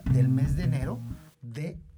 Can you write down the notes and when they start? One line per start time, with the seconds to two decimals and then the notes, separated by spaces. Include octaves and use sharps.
0.06 A2 C3
0.45 E1 D2
0.63 B2
0.82 A#2
1.10 D#3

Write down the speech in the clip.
del mes de enero de